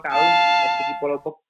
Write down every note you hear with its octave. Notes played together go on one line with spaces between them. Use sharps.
F5 A5